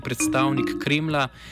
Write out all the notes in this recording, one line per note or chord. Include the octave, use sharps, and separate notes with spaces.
A2 D#4
D#4
G3
D4 F4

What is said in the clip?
predstavnik Kremla